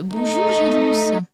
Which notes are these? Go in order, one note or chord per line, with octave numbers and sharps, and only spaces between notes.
A3 D#4